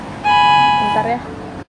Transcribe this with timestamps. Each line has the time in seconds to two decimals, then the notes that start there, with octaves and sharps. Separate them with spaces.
0.24 G#5 B5